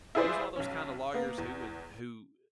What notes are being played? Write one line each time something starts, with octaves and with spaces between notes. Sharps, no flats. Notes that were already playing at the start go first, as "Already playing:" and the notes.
E4 F4 G#4 B4 C5 D5
B1 C#4
A#3 B3
E2